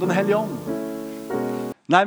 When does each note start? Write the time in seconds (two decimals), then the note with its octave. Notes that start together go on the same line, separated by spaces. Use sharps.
0.03 D3 F3 A#3 D4
0.66 A3 C#4 E4
1.30 B2 G#3 C#4 F#4 A#4